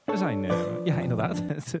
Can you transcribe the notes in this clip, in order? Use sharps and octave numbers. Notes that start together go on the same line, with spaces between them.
D4 A4 C#5
F3 B4 D5
F2
D4